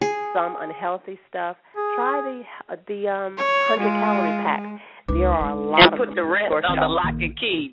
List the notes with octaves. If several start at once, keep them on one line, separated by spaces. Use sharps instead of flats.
G#4
G#4
C#5
G#3 F4
C#2 D#4 B4 D6
G#3
A1 D#3 C4
A#1 D#3 A#3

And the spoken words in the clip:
some unhealthy stuff, try the the um hundred calorie packs. There are a lot and of put the rest on the lock and key.